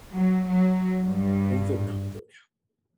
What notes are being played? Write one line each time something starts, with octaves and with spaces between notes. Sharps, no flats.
F#3
F#3
G2